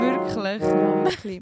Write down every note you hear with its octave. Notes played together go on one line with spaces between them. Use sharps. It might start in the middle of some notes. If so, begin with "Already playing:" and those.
Already playing: G#2 D#3 F#3 F4
G#2 D#3 F#3